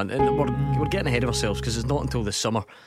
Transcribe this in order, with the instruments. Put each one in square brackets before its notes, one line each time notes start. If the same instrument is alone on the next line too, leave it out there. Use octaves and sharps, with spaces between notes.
[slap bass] C2 B3 [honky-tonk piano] G#4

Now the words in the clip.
And, and we're, Hmm. we're getting ahead of ourselves because it's not until the summer.